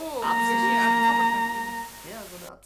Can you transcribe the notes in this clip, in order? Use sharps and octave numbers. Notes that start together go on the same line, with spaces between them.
A#3 A#5